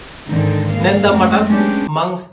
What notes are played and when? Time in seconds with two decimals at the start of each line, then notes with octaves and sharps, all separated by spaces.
0.27 G#2 D3 D#3 G#3 C4 D#4
0.72 D3 G#3 A#3 F5
1.03 F#2 G#3 A3 C4
1.48 G#3 B3 C#4 D4 G4